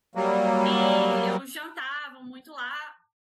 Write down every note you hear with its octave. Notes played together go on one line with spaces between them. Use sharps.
F#3 G3 A#3